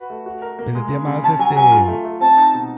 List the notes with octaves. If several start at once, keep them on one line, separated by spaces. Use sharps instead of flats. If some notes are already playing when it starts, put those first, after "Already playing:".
Already playing: F#4 B4
A3
F#4
A#4
A#3
G#3
C#3
C#3
C#4 A5
F#3 G#5
F#3 G#5
F4
A3
A3
C4 A5
D#4
B2